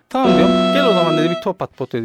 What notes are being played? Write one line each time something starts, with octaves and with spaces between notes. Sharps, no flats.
F#3 B3 F4 E5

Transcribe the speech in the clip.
Tamam diyorum. Gel o zaman dedi bir top at potaya.